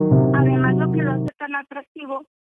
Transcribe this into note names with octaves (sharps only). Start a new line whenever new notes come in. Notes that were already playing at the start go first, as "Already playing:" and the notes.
Already playing: D#3 F#3
C3
C3
F#3
D#3